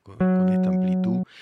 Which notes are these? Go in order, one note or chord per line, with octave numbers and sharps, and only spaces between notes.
F#3